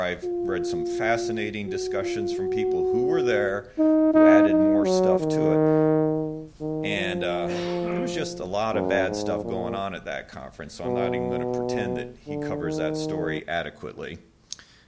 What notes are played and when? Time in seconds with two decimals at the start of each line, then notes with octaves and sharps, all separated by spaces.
0.24 F4
1.66 F#4
2.02 F4
2.37 F#4
3.78 D#4
4.14 D#4
4.49 D#4
4.84 F#3
5.20 D#3
6.61 D#3
6.96 F3
8.73 F#2
9.08 G#2
9.44 A#2
10.85 B2
12.27 D3
12.62 D#3